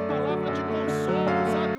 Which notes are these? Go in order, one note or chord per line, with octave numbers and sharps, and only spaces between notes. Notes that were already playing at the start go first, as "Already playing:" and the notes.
Already playing: F#2 A3 D5
D3
F#3
F#2
A3
D3
F#3
F#2 F5
A3